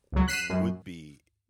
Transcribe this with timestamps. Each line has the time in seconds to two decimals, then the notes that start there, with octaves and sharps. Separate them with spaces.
0.12 C#2 F#3
0.28 F#6 B6 C7 D#7 E7
0.50 F#2